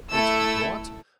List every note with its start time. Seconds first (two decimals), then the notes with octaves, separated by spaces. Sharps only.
0.11 A3 E4 A4 E6